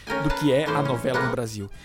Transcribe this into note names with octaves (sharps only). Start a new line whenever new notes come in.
C#4 A#4 G5 G#5
B4 F5 A5 A#5
A2 E3 C#4 C5 D5
C#4
C3 G#3 A#3 B3 F#5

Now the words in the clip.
do que é a novela no Brasil.